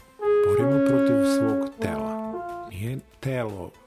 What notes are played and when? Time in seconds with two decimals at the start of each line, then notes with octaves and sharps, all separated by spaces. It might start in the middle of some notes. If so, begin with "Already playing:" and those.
0.21 G#4
0.60 C#4
1.80 A3
2.33 F4